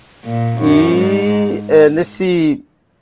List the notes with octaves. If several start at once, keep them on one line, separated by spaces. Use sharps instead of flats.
A#2
F#2
G#2